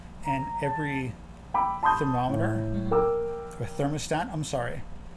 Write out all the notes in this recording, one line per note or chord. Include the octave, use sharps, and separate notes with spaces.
A#5
A5
G5 B5 D6 E6
A5 B5 C6 D#6 G6
A2
A#4 G5 D6 E6